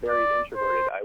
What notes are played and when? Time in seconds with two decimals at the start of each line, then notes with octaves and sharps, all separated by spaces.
0.08 D5
0.56 C5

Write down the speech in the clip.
very introverted. I